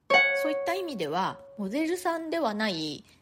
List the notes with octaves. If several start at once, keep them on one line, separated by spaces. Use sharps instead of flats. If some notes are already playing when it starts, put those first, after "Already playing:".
C#5 F#5